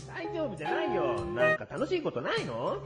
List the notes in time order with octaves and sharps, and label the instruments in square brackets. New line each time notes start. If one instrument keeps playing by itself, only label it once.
[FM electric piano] G#4
[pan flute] F4 [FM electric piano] G4 F#5 G#5
[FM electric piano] E3 G4 [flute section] D#5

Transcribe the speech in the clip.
大丈夫じゃないよ。なんか楽しいことないの？